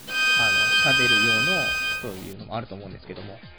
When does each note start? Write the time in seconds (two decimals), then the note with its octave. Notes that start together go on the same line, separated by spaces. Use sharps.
0.12 D#6 G6